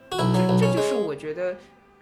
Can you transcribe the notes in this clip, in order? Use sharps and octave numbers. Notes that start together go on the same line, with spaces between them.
F#4
B1 E4
F#3
B1
C#4
G#3